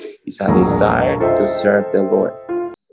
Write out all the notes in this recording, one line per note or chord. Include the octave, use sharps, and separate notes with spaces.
E1 A#1 F#3 G#4 A#4 A#5
F4 A4 C5 D#5 E5 G5
F4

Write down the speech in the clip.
It's a desire to serve the Lord